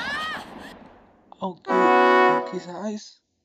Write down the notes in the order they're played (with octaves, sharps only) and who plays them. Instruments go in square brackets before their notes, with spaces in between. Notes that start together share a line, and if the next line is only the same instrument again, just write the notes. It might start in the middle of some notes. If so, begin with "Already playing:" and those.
[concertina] B3 C#4 E4 [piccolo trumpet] F#4